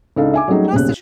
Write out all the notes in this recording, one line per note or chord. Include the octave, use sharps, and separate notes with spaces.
C#2 D4 D#4 A4 F5
E5 G#5 D6
F#3 G3 A3 C#4 D#4 G#4
D#1 B1 C#3 F#6